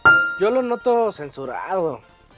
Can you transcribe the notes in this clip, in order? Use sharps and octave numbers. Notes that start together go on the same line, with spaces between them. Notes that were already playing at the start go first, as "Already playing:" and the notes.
F6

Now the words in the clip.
Yo lo noto censurado.